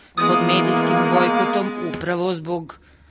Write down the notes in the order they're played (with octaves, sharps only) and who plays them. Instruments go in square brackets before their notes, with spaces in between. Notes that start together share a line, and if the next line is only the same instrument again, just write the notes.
[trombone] E3 [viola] G#3 B3 [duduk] A#3 [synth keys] D#6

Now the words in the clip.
pod medijskim bojkotom upravo zbog